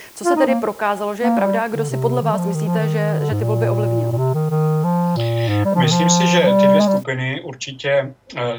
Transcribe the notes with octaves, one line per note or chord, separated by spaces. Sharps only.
F4
D#4
A#3
A#3
G3
D3
C3
D#3
G3
F3
D#3
F3
D#3
D3
G#2
A#2
A#2
C3
D#3
D#3
F3
A#2
G#2
G3
F3
D#3
F3
F3
G3
G#3
G3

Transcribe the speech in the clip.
Co se tedy prokázalo, že je pravda? Kdo si podle vás myslíte, že, že ty volby ovlivnil? Myslím si, že ty dvě skupiny určitě eh,